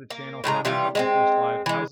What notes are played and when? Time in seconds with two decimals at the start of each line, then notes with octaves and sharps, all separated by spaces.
0.10 A#3
0.44 A2 C#3 G#3 A#5
0.65 C3 E3 G3 F4
0.95 G#3 B3 C4
1.66 E3 G#3